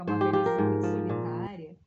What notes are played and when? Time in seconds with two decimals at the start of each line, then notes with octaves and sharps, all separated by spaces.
0.07 G#2 C5
0.21 G4
0.33 F3 G4
0.46 A#4
0.58 G#2
0.83 F3
1.10 A#2